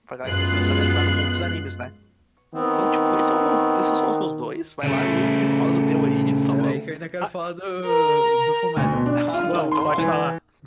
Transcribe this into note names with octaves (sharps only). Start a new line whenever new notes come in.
F#2 G#3 B3 F4 F#6 C7
D#3 B3 C4
C#3 A3
A#4
D2
B2
D4
F4
D#3
C6
E3